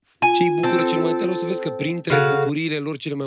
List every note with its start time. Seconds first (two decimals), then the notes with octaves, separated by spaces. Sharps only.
0.22 F4 G#5
0.63 C4 A4
2.10 C#3 F#4 A4 F5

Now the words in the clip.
ce îi bucură cel mai tare, o să vezi că printre bucuriile lor cele mai